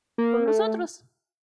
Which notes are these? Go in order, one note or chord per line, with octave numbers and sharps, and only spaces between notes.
A#3
A3